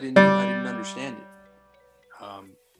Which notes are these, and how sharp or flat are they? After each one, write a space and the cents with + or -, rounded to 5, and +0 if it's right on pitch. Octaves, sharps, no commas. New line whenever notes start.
G3 -10 D5 +0